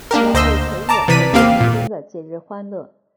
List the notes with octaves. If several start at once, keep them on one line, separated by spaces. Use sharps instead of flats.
A#3 D4 G4 A#4
D2 C5 D#5 C6 E6
A5 A#5 D6
C3 E3 D5 B6 D#7
D#2 A#3 C4 G4 F5
A#2